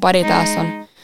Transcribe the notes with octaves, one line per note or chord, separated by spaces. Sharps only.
G#3 D#4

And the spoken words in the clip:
Pari taas on,